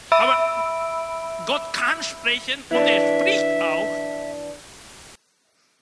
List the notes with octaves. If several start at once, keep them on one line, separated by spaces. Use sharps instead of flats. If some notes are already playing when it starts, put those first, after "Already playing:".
E5 B5 E6 D7
E3 D4 E5